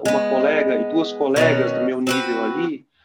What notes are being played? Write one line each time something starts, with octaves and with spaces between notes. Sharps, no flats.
G#3 B3
B2 D#3 F#3 C#4
C4 F#4 B4